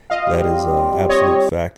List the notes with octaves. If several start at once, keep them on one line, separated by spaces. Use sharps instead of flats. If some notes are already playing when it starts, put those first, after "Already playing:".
F4 D#5 F5
G3
C4
G3
F4
G3
C4 C#5 D#5
G3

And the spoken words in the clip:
that is a absolute fact.